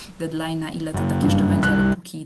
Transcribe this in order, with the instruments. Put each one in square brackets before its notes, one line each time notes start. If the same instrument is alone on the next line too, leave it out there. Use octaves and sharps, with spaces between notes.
[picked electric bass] F#1
[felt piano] G2
[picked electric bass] C2 [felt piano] F#6